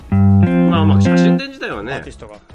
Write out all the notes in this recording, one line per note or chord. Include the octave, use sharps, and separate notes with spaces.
G2
F3 C4
G2
F3 C4